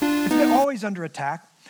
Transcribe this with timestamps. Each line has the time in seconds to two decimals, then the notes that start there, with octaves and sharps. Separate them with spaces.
0.02 D4 F4
0.31 B3 D#4